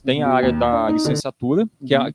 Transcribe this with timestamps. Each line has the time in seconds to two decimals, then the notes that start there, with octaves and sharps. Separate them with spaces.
0.25 B2
0.43 D#2
0.72 D4
0.88 D#4
1.05 D3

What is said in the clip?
Tem uhum. a área da licenciatura, que, é, uhum.